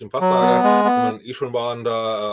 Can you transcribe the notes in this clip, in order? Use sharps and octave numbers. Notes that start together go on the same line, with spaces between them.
F#3
B3
G#3
B3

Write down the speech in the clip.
im Fasslager, wenn wir dann eh schon waren, da